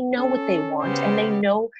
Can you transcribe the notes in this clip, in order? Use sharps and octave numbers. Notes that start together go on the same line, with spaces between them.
C#4 A4
C#3 B3 G4 C5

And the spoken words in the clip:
know what they want and they know